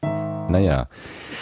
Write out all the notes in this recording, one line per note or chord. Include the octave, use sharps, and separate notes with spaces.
G#2 D#3 E5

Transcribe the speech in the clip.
naja,